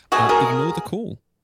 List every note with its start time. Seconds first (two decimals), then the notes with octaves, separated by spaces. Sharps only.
0.12 B2 F#3 A3 F#4 G#4
0.29 G#4 A#4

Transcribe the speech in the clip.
uh, ignore the call.